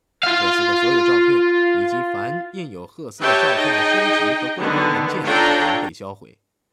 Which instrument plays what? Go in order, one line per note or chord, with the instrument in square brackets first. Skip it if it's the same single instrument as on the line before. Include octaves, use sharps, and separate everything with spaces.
[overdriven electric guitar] F4 F5
[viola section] G4 B4 C#5 E5 G5 A5
D#4 G#4 D#5 G5
D3 D#3 B3
D4 F4 A4 C#5 G5 A#5